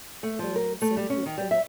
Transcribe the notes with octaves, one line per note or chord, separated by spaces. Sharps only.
A3
F3
A#4
A3
G3
C#4
D#3
G3
E5